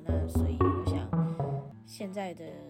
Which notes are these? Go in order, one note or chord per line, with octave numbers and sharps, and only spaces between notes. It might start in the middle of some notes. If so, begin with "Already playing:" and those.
E2
E2
F#2 F#4
F#2
E3
C#3